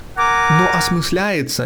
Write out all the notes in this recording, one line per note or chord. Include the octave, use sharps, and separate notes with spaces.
A#4 F#5 G#5 A#5 D6